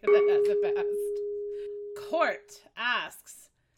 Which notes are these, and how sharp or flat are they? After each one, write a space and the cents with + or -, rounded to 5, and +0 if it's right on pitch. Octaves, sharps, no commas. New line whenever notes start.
G#4 -20